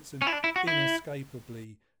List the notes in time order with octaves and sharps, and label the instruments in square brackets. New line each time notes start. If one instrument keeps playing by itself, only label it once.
[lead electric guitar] C#4
E4
D4
E4
F#4
E4